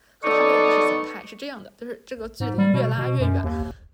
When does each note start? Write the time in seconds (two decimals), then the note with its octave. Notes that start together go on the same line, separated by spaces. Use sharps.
0.24 F#3 B3 D#4 A4 D5 C#6
2.40 G#2
2.58 G3
2.74 B2
2.98 B2
3.20 F#2
3.44 D#2